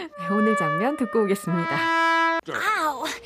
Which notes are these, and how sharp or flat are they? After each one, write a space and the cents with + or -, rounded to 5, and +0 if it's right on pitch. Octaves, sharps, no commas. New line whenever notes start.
D5 -35
D#5 -40
E4 +0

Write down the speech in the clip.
네, 오늘 장면 듣고 오겠습니다. Ow!